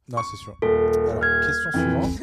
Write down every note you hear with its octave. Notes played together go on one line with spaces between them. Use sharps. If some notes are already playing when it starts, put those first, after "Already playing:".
C#6
D#1 A4
F6 G#6
F2 E3